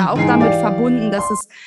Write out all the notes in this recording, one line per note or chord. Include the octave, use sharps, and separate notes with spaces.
G#2 E3 G5 G#5 C7
G4 D5 F5
C6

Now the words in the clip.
ja auch damit verbunden, dass es